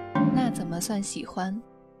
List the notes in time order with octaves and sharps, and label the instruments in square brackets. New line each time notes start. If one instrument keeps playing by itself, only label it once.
[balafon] D#3 E3 G3 A3 C#4 D4